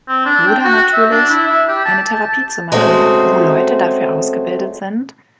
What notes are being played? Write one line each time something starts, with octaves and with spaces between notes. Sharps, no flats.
C4
D4
G5
F#4
E5
D4
E4
E5
G4
A5
A5
G#3 A3 C4 C#4 F#4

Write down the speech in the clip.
oder natürlich eine Therapie zu machen, wo Leute dafür ausgebildet sind,